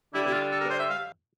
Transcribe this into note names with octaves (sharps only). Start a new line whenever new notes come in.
D3 G3 D4 E4
E4
F4
A4
A#4
C5
E5
F5